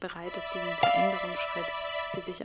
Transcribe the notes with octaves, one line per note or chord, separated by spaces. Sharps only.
D5 E5 B5
F5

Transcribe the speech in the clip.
bereit ist, diesen Veränderungsschritt für sich